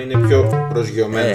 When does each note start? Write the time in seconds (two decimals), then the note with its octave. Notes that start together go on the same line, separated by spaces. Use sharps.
0.14 A#2
0.24 A2
0.33 F#2
0.43 A2
0.53 D3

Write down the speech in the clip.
Είναι πιο προσγειωμένο Ε.